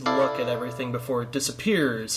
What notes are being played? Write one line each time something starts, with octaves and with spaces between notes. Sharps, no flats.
E4 A4 D5 F5